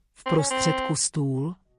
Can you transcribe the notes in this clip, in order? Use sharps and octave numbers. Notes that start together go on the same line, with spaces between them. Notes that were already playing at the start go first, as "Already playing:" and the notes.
C4
C#4
C4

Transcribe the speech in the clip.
v prostředku stůl,